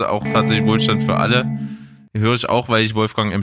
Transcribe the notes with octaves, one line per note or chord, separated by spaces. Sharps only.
C#2 A3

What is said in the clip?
auch tatsächlich Wohlstand für alle. Höre ich auch, weil ich Wolfgang M.